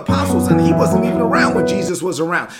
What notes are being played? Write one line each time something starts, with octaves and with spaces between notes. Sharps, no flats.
F#2
B3
E3
E4
F#3
E4
B3
B4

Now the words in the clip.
apostles and he wasn't even around when Jesus Jesus was around.